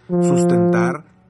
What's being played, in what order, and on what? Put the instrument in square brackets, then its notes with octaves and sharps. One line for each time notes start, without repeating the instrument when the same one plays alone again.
[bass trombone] F3